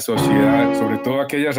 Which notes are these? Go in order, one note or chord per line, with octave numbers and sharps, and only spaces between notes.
F1 D#2 C#3 F3 G#3 C#4
F3 A#3